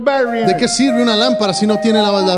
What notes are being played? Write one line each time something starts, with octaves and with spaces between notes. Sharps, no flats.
C#5
F5
F5
D#5
G5
D#5
G#5
D#4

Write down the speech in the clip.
battery in ¿De qué sirve una lámpara si no tiene la, la